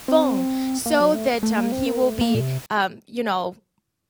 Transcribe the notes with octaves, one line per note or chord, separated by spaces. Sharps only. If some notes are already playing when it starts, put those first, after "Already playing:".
C4
A#3
F#3
A3
A3
A#3
C4
A#3
A3
A#3
A#2
C3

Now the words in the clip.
phone so that um, he will be um, you know